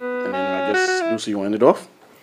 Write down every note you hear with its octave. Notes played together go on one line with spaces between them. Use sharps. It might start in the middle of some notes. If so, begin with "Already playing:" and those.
Already playing: B3
C#4
F#4
F#4
E4